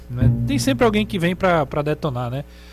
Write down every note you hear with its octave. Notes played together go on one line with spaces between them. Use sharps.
B1 A#2